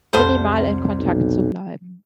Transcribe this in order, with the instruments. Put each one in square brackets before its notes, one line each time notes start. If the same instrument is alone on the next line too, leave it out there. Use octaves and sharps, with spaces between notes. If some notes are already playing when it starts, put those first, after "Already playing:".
[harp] C2 F2 [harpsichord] G#2 A3 D#6 [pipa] D3 G3 C5
[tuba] B1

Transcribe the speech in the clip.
minimal in Kontakt zu bleiben.